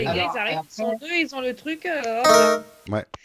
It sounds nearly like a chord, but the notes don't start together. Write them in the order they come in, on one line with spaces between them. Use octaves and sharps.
D#4 A3 A#4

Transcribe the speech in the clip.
les gars, Alors, ils arrivent, ils sont deux, ils ont le truc, euh, hop là. Ouais.